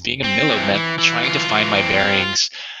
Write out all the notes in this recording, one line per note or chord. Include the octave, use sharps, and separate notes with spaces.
C4
E3
E3
E3
F4
E3
C4
F4